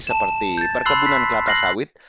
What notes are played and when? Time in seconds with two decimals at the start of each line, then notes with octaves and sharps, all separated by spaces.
0.07 A5 E7
0.57 G6 A6
0.85 B5 C6 E6 F#6 C7
1.06 B6
1.46 F6 F#6 A#6 C7 F#7